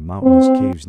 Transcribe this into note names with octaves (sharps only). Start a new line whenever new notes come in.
C4